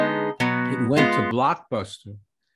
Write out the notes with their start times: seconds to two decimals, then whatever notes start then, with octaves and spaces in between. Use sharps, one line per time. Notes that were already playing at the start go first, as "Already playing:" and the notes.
Already playing: D3 G#3 B3 D#4 G#4
0.40 B2 F#3 B3
0.97 G#3 B3 F4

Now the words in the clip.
it went to Blockbuster